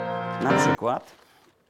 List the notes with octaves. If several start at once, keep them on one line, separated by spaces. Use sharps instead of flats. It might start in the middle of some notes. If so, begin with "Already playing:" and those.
Already playing: A#2 F3 A#3 F4 C5
D3 G3 C4 A#4 D5